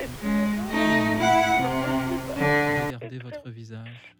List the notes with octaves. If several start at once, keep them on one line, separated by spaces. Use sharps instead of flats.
G#3
A3 D#4
E4 F#5
C3
D3